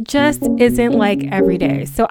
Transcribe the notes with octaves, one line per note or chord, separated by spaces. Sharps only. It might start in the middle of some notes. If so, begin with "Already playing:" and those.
B2
A#3 C#4
B2
A#3 C#4
C#3
G3 C#4 G4 A#4
C#3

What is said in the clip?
just isn't like every day. So